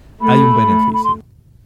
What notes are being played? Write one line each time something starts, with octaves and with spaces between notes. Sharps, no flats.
A3 B5
B5
C6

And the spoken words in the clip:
hay un beneficio.